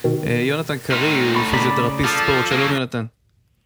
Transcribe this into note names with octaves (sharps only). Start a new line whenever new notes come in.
B2 D#3
A2 D#4 C6 F6 B6
B5 C#6 A6
C#3 D5 A#5 B5 B6
F3 F4 A4 D5
C#3 A#3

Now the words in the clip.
אה, יונתן קרי הוא פיזיותרפיסט ספורט, שלום יונתן.